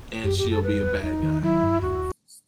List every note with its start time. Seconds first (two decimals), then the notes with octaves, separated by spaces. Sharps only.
0.24 F#2 G4
0.38 G4
0.44 F#2
0.50 A4
0.63 G3 B4
0.83 E2
1.03 E2 D#4
1.23 D#3
1.42 F#3 E4
1.63 G2
1.81 D#2 F#4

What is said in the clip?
And she'll be a bad guy.